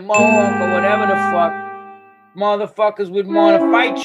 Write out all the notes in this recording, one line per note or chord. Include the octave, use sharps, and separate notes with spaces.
G#2 G#3 A#3 G4 E7
E4
C4 C#4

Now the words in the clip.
mohawk or whatever the fuck, motherfuckers would want to fight